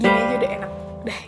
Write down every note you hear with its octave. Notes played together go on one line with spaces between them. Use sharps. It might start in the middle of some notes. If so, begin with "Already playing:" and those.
G3 B4 C5 F5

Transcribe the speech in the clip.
gini aja udah enak udah